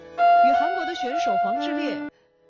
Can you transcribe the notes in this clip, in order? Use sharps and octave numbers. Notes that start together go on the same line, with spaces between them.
F5
F#5
F5
D4